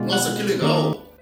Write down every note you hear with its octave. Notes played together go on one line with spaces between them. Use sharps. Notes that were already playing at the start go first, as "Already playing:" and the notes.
Already playing: B2 G#3 D4 F4
F#5
D#3 A#3 D#4